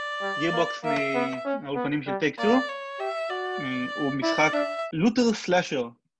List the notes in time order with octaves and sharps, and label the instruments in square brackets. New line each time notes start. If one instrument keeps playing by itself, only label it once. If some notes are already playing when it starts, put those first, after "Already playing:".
Already playing: [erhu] D5
[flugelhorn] G3
A#3
[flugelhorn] A#3 [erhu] E5
[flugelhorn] B3
C#4
B3
G3
[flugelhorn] A#3 [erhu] D5
[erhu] C#5
[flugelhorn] G4 [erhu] E5
[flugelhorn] F#4 [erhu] D5
[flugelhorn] E4 [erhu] D5
[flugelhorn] D4 [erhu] E5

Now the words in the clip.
גירבוקס מהאולפנים של טייק 2, אה, הוא משחק looter slasher,